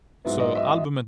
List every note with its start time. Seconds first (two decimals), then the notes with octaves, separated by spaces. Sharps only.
0.25 G#2 F#3 B3 E4
0.40 D#5
0.55 E5